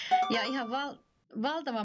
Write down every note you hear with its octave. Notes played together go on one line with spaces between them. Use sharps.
F#5
D6
C5
D6